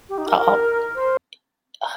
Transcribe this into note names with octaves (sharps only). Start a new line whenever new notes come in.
G4
D#4
A#4
A#4
C5